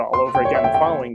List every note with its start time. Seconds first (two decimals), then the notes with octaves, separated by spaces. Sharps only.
0.13 C6
0.35 G5
0.45 C#5
0.55 E5
0.64 G5
0.74 G5
0.85 G5